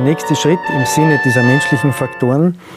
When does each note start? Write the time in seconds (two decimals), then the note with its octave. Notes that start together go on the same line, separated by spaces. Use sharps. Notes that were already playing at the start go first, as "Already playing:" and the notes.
Already playing: D3 F#3 B3
0.23 A#5
0.62 F#2 D3 G3 B3 A5
1.41 F#2 C#3 F3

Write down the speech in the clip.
nächste Schritt im Sinne dieser menschlichen Faktoren